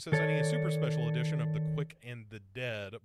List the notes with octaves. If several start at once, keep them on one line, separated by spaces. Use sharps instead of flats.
D#3 A4 C#5 D5